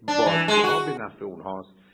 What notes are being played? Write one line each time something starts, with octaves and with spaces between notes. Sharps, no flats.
D4
E3
G#3
F#4